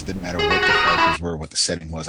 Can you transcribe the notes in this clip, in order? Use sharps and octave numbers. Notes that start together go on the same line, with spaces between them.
G#4
F#4
F#4
A#4
G#4
F#4
E4